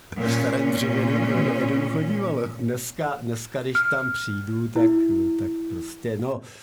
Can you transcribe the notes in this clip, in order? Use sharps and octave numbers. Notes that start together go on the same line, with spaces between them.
A#2 C#4
F6
E4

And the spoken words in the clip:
ve starém dřevěném no. Edenu chodívalo. Dneska, dneska, když tam přijdu, tak, tak prostě, no,